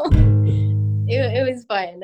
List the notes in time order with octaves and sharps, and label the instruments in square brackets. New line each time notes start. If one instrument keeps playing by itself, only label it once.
[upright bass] G#2 D#3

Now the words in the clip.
it it was fun.